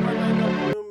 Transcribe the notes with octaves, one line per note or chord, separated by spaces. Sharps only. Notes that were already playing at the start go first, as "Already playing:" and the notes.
Already playing: D3 F#3 A3
C5